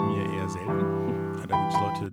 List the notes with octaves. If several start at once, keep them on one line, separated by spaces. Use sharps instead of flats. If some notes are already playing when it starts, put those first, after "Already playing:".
Already playing: G2 E3 G3 A5 C#6
G2 E3 G3
G2 E3 G3 G5 B5
G5 B5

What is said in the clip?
mir eher selten. da gibt's Leute,